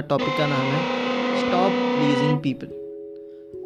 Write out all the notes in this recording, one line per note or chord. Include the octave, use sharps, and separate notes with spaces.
B3 C5